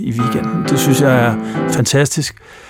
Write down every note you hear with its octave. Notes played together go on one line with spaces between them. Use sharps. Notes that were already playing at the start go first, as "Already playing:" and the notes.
A2 D#6
E3 G3 C4
A2
E3 G3 C4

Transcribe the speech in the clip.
i weekenden. Det synes jeg er fantastisk.